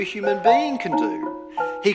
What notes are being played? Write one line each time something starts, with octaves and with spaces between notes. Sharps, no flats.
C5 C#5 G#5
D#5 F5 G5 A5 A#5 C#6
D#4 C#5 A#5
F4 C#5
B4 G#5 A5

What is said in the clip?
human being can do. He